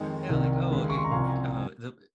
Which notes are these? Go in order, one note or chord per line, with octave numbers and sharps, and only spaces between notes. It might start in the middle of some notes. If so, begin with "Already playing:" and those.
Already playing: F2 D#3 G#3 C#5
C2 C3 D#3
D#2 C#3 G#3
C#6
C6
A#5
C2 C3 F3 F5 G#5